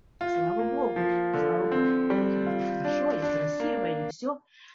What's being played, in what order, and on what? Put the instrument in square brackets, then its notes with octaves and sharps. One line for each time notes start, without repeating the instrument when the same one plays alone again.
[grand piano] F4
A#3
F3
D3
C4
G3
F4
D4
D4
A#3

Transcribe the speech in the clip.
слава Богу, слава Богу, такие хорошо и красиво, и все.